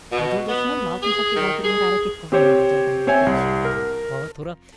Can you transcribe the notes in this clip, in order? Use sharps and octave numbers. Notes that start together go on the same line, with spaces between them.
B2
B3
G#4
D#3
G#4
C4 G4 C5 C#5
C4 C5 C#5 E5 G#5
C2
A#4